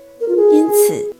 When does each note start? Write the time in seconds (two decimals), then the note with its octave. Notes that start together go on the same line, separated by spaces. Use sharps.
0.21 A#4
0.29 F4
0.37 G#4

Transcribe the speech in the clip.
因此，